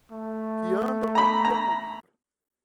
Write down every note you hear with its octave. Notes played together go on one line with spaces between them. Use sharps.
A3
A#5 B5
A#5